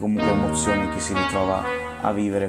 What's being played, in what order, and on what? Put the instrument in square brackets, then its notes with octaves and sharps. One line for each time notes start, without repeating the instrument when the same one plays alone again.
[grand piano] D#2 D#3 A#3 [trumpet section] D#4
[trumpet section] D#4
C#4
B3